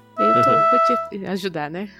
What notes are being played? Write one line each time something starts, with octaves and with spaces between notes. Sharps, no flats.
E5